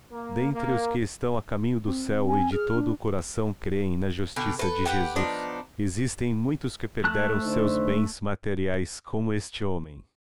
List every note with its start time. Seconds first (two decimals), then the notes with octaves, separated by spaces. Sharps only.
0.11 A#3
0.54 A#3
1.87 C4
2.28 G#5
2.52 G#4 F6
2.75 D4
4.36 B2 D3 G5
4.59 A4 B4
4.86 G4 B4 F#5 G5
5.16 F3 B3 D4 D#4
7.04 A3 A5 F#6
7.43 D3 D#4 C5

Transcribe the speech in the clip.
Dentre os que estão a caminho do céu e de todo o coração creem na justiça de Jesus, existem muitos que perderam seus bens materiais como este homem.